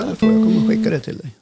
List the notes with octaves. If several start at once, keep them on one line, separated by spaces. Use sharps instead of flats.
A3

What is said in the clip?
kan du få. Jag kommer skicka det till dig.